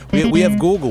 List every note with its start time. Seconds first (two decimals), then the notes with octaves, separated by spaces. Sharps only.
0.13 G3
0.24 A#3
0.35 G#3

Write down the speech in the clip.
We, we have Google.